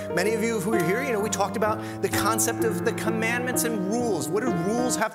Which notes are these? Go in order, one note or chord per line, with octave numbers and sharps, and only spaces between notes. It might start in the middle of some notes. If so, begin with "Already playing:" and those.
Already playing: G2 D#5
A#4
F3
F3 F4
G2
A2
A2
F3
F3
F3 D#4
D3
F2 F4
D#4